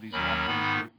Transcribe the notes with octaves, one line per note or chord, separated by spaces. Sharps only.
D#2 D#3 F#3 C#4 B5
G#2 D#3 B3 D#4